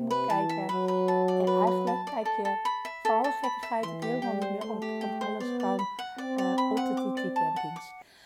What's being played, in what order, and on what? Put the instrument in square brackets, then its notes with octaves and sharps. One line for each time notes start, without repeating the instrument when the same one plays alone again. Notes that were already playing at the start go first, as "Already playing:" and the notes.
Already playing: [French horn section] C3
[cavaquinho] B4
[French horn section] E3 [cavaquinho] A5
[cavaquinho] E5
[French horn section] F#3 [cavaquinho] B4
[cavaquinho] B4
A5
D5
B4
B4
A5
D5
A4
A4
B5
E5
A4
A4
B5
E5
[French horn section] E3 [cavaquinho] C6
[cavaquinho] G4
[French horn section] G3 [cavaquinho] G5
[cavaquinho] C5
[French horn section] A3 [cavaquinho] C6
[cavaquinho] G4
G5
C5
[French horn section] B3 [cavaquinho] D5
[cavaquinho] D5
B5
F#5
[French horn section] C4 [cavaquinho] D5
[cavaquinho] D5
B5
F#5
D6
D5
A5
F#5
D6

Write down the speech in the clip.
moet kijken. En eigenlijk kijk je van alle gekkigheid ook helemaal niet meer op. Want alles kan uh, op de TT-campings.